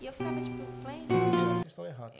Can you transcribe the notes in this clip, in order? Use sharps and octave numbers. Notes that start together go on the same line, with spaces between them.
B2 G4
A#2 F3 F#4
F4